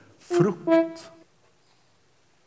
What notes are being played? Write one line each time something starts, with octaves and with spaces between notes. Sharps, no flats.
F4
E4